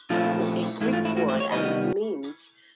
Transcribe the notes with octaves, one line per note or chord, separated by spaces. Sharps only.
A#2 F3 A3 C4 E4 F4
G#2 E3 A3 E4
F4
E4
F#4
C5
C#5
C3 D#3 G3 B3 D#5